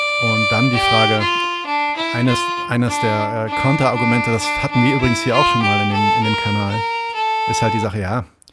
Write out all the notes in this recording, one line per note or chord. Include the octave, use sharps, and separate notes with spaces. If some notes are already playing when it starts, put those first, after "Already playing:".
Already playing: D5
G4
F4
D4
E4
F4
D4
D4
D4
D4
D4
E4
F4
G4
A4
A#4
A#4
A4